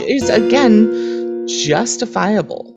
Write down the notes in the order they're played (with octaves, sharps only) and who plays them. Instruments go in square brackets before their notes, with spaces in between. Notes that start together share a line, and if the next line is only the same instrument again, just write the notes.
[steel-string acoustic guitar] A#3 F4 B4 F5